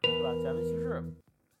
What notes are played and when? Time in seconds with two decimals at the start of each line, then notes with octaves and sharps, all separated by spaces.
0.04 E2 A#4 B4 F7